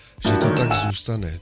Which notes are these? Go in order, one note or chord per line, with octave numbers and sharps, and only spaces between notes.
F3 G3 A#3 D4 E4 F#4
D3 D#3 A3 A#4 C#5
E7
F#5 G#5 E6 E7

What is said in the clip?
že to tak zůstane.